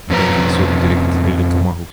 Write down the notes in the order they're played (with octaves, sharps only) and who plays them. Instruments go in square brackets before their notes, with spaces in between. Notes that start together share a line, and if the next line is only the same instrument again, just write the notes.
[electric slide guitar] F2 C#4 B4 A#5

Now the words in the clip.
denk ik zo direct redelijk allemaal goed